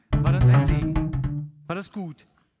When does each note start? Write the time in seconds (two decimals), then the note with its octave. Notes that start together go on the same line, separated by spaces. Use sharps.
0.13 D3
0.26 C#3
0.41 B2
0.54 C#3
0.68 D3
0.82 D#3
0.96 D#3
1.13 C#3
1.24 D3